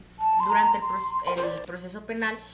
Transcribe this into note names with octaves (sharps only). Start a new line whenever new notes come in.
A5
C6
A#5
C6
C6
A#4
C5
D5